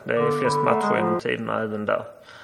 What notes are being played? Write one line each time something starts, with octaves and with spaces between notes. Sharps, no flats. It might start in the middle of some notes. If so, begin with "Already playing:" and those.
D3 B3 D6
D3 B5
A3 F#5 A#5
G#3
F3 F4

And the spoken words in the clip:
Det är flest matcher genom tiderna även där.